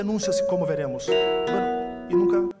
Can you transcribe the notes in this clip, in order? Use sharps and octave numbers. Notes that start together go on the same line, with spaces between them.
C#5
F#3 E4 A#4 F7
B3
F4